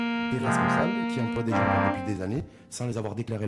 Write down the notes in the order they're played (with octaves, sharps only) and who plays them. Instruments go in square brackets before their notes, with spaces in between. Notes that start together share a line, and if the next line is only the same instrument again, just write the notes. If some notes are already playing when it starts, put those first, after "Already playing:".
Already playing: [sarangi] A#3
[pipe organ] C3 F3 G#3 [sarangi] A#3
[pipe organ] G2 G3 A#3 [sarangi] C4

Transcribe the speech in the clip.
des responsables qui emploient des gens pendant depuis des années sans les avoir déclarés à